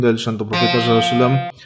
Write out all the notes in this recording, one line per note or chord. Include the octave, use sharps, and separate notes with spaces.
F3